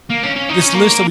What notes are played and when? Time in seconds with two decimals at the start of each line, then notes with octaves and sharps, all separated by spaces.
0.10 A#3
0.23 C#4
0.36 C#4
0.49 D#4
0.61 C#4
0.75 A#3